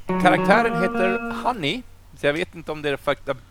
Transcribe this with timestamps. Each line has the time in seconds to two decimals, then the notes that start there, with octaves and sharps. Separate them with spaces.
0.09 F#3
0.23 D#3
0.38 F#3
0.52 A#3
0.66 A#3
0.94 A#3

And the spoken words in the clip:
karaktären heter Honey. Så jag vet inte om det är fakta,